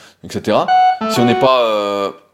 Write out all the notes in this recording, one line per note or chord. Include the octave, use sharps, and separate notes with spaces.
F#5
A3
F#4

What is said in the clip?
etc. Si on n'est pas